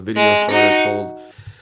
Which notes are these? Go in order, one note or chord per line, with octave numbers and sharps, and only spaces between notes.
G#3
D#4 F#4